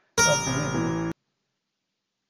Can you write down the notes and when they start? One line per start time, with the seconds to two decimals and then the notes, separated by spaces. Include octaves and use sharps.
0.18 A1 A#4
0.47 A1
0.74 E3